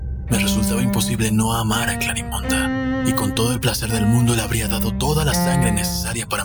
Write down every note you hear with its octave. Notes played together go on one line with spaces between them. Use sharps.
G3
A#3
C4
A#3
G3
F3